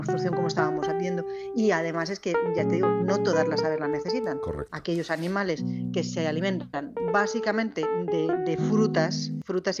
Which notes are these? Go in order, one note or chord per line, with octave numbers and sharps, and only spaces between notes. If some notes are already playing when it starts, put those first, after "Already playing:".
Already playing: C3 D#3 G#3
F#4
G4
F#4
G4
A#4
A4
A#2 F#3 A3 C#4 G#4
G#4
G#4
B4
A4
A#4
A4
A4
B2 F#3 B3
A#4
A4
A4
G#4
F4
F#4
D#3 G#3 B3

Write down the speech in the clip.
obstrucción como estábamos viendo. Y además es que, ya te digo, no todas las aves la necesitan. Correcto. Aquellos animales que se alimentan básicamente de, de frutas, frutas,